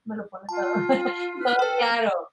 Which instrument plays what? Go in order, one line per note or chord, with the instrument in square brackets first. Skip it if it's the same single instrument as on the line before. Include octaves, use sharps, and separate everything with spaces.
[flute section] F4 [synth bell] A5
[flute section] B4 F6
[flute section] A4 [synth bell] B4 G5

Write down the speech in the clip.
me lo pone todo, todo claro.